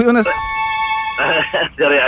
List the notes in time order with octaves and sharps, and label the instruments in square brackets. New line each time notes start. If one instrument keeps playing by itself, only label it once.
[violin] A5 C#6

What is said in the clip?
יונס? תראה,